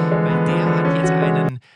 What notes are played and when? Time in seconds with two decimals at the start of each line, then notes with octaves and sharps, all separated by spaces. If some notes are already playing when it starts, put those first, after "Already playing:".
Already playing: D3 E3 F3 G#3 B3
0.12 G#3
0.29 B3
0.49 F3
0.66 D3
0.85 C#4
1.03 F#4
1.22 G#3